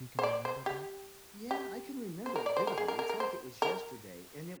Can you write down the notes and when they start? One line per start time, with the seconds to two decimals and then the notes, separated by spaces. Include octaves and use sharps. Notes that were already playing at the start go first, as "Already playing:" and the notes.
0.19 C5
0.23 D5
0.45 C5
0.66 G4
1.51 G4
2.26 C5
2.36 A#4
2.46 D5
2.57 C5
2.67 A#4
2.78 G#4
2.88 A#4
2.99 A#4
3.09 A#4
3.20 C5
3.62 A#4